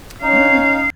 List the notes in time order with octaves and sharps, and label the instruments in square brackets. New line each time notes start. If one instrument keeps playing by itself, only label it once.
[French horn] C#4 [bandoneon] D#4 [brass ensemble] C#5 [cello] F5